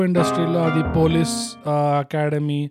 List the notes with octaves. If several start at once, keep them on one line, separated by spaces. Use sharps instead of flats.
C3 G#3 C4 G4 G#4 F#5 D#6
B3 D5 F5
E1
A#3 D7 G7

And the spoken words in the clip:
ఇండస్ట్రీలో అది పోలీస్ అకాడమీ